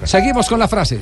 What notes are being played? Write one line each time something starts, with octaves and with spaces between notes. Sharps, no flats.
F#5